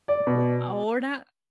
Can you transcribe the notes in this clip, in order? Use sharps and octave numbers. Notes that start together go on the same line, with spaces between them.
D5
B2